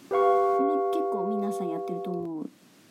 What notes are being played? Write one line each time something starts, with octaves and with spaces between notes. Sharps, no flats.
G4 B4 F5 C#6